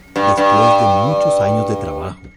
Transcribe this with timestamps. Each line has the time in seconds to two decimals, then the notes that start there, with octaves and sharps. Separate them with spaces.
0.16 G2
0.37 G2